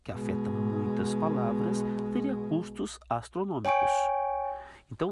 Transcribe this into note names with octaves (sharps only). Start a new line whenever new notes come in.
B2 G#3
C#5 G5 G#5 C#6 D7